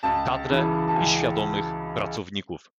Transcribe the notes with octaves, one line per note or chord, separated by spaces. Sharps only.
C#2 A5
C#3 E3
A5
C#2 G#5